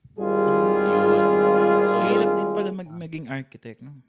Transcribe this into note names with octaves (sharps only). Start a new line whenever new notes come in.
G#1 G3 F4 G#4